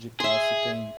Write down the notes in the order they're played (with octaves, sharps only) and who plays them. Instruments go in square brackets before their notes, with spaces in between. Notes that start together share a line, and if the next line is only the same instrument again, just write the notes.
[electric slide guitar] G#4 [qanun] E5 C6